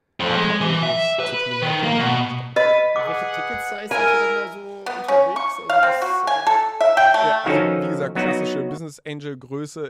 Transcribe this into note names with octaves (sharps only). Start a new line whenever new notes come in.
F2
G#3
E3
E5
B4
D#3
A#3
B2
B4 D#5
G#4 F#5 D6
E4 A#4 G#5
B3
C#4
C#6
F5
C4
F#4
G#5
A4
E5
G5
A3
D#3 F3 C#4 D#4 F#4 A4
F#3 B3 D#4 F#4